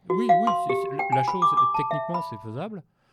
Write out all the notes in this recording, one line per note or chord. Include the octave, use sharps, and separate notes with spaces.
F#4
F5
C6
G4
G5
G#5
B5
D6
D6
A5
E5
B5